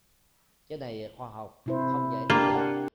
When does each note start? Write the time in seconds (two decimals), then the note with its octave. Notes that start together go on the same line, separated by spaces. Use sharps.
1.66 C3 E4 C5
2.30 A#3 D4 F4 G4
2.55 F#5